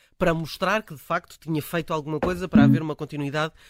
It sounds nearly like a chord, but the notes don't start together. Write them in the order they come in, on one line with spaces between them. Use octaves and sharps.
A3 C#4 C3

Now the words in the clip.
Para mostrar que, de facto, tinha feito alguma coisa para haver uma continuidade